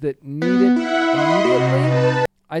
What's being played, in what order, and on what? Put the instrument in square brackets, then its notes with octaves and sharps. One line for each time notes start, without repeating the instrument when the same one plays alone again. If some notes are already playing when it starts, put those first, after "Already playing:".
[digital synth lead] B3
[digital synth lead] E4 [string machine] E5 F#5
[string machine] D#5 B5 C6
[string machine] C3 [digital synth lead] F#4
[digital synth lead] D#4 [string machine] B4 A5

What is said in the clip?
that need it immediately. I